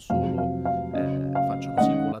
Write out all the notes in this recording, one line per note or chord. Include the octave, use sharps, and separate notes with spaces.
F2 C3 F#3 F5
F5
F5
C#3 F#3 C#4 D#5
F5
D#3 G#3 C#4 D#5 F#5